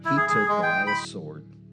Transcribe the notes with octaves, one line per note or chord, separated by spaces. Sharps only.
E4
G#4
G#4
G#3
G5
B5